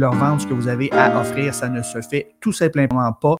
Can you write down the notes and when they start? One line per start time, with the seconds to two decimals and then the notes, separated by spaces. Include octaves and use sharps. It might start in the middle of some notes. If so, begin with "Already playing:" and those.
0.12 G2
0.91 A#2 D#4 G4 F5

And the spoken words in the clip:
leur vendre ce que vous avez à offrir. Ça ne se fait tout simplement pas.